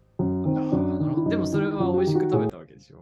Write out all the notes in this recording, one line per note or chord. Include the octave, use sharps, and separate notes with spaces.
F#2
D#3 C4
F#2 D4
D#3
E4
F#2 D#4
D#3 E4
F#2 F4
F#4
G4
D#3
F#4
A2 G#4